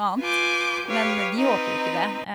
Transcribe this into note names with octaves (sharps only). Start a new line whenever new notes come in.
F4 B4 G#5 D6 G6
G4 B4 C#5 F5
C4 D#4 B4